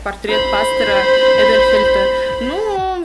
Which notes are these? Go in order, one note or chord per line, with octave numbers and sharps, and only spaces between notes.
C5 B5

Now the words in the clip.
портрет пастора Эдельфельта. Ну,